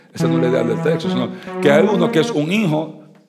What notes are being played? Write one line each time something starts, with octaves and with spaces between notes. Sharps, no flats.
E3
F#3
F#3
G#3
A#3